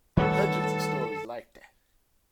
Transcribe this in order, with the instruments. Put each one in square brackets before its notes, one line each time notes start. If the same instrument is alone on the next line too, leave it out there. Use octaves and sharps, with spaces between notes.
[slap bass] D#3 G3 A3 [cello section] A4 [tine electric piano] B4 C#5 F#5